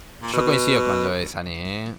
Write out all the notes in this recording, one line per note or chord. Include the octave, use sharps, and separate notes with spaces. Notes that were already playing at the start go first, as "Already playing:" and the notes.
A#2
B2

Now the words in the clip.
yo coincido con lo de Sané, ¿eh?